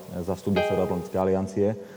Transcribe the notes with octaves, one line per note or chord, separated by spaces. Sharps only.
G#4 D#5 G5